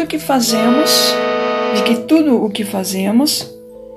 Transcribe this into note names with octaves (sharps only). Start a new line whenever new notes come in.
A3 B3 D#5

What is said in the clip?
o que fazemos de que tudo o que fazemos